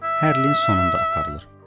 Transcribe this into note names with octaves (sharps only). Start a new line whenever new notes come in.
E5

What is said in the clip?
hər ilin sonunda aparılır.